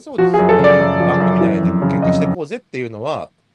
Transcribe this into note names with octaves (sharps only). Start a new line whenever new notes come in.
F3 F#4
G#4
F#2
A4
C#3
D5
F#2
F3
F#2
E3
F2
C#3
F2 D#5